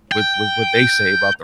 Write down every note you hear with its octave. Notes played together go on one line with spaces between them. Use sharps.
G5